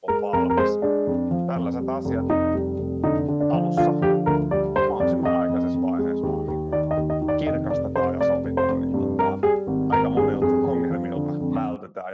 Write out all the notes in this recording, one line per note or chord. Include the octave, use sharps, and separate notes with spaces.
G#3 A#4
F2 A#4
A#4
G#3 C5
G#3 D4
F2
F3
F2
G3
F1
F1 D#4
G3
F1
D3 D#4
D3
D4
F3
D3 F4
F3 G4
D2 A#4
G3 D5
G3 C5
F2 D5
F2 D#5
F2
F2
G#3
D#2
D#2
D#3 D5
D#5
D#2
D#5
D#3
D5
F1 D#5
F1 D5
F1 C5
F1 D5
F1
C5
F1
G2
G3 A#4
G3 G#4
G#1
G#1 A#4
G2 G#4
F2 G#4
F2
F3
D3
F2